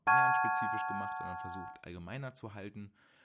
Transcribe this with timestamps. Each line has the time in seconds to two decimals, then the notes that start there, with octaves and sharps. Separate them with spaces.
0.07 F#5 A5 C#6 F6 G#6 D#7